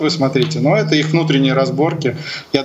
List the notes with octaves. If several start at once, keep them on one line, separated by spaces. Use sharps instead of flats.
F3
D#3
C#3
D#3
F3
C#3
D#3
C#3